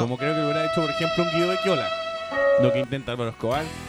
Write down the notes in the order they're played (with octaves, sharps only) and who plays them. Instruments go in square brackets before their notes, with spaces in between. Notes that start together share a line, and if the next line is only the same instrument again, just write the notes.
[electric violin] E5
[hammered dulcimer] C#4 D#5